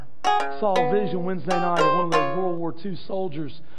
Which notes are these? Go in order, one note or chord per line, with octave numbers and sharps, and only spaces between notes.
F#4 G#4
C#3
B3
F#3 G4
G3 A#4 C5
F3 F4 C#5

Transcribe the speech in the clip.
I saw a vision Wednesday night of one of those World War II soldiers